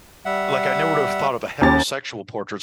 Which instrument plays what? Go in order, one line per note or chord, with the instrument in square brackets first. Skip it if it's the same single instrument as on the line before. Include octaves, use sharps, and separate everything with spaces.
[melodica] G3 E5 F#5
[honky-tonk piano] D#2 C#4 A6 [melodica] G4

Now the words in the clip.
like I never would have thought of a heterosexual portrait.